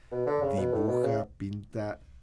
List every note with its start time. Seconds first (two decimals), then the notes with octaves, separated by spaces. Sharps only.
0.12 B2
0.26 D3
0.42 C#3
0.57 B2
0.72 A2
0.88 B2
1.03 C#3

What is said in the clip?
dibuja, pinta